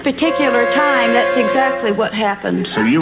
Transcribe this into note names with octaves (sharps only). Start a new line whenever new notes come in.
F4 C5 C#5